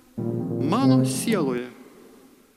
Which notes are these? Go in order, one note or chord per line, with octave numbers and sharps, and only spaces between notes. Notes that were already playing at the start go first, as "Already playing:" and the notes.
A#2 D#3 G3
C#3 F3
C3 D#3
A#2
A#3 C#4
C3 G#3 C4
G#3 C4
F3 G#3
D#3 G3